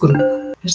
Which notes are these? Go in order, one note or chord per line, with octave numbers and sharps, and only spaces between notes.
D4 B4 C5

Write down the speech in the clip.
grupo, as